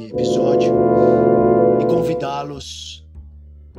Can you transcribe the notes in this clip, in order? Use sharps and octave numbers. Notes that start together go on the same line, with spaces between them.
D2 B2 E3 F4 B4